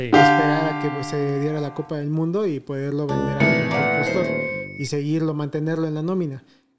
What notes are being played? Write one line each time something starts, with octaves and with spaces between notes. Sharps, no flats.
D3 G4 F5
C#2 D4
G#1 D#3 E3 A3 C#7
A#2 F#5
D#1 C5
G1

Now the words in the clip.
Esperar a que pues, se diera la Copa del Mundo y poderlo vender al mejor postor y seguirlo, mantenerlo en la nómina.